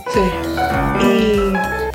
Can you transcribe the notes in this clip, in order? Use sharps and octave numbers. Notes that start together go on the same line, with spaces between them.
B4
E2
F#5
C#2
G3
E6
G#5
A4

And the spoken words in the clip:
Sí. Y